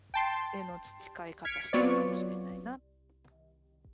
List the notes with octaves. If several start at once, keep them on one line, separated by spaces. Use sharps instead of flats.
G5 A5 C6
F6 G#6 B6 C#7 D7
F#3 B3 C4 F4 C#5 D5